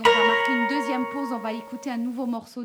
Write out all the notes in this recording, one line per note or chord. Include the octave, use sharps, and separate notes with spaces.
A#4 C#5 A#5 B5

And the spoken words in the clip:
on va marquer une deuxième pause. On va écouter un nouveau morceau